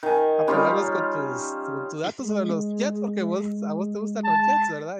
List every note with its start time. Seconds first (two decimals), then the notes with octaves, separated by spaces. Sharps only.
0.03 D#3 G#5
0.48 G3 C#4 D#4 F4
2.20 G#3
4.24 A5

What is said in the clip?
apoyarnos con tus con tus datos sobre los Jets porque vos a vos te gustan los Jets, ¿verdad?